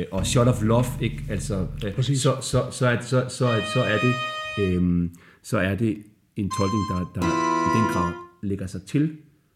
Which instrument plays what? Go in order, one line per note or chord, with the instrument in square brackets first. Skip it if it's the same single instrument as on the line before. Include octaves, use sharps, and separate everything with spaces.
[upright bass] E1 D2
[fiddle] D#5 D#6
[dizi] C6
[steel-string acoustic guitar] E2 E4 [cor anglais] F4 [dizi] B5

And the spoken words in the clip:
Øh, og Shot of Love, ikke? Altså, øh, så, så, så, er, så, så, er, så, er det, øh, så er det en tolkning, der, der i den grad lægger sig til.